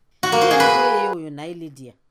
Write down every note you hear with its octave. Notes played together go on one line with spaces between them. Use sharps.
F#4
A#3
C5
G#4
B4